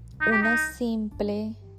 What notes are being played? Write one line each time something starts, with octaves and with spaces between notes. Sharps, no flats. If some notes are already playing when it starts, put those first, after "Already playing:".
D#4
G4
D#4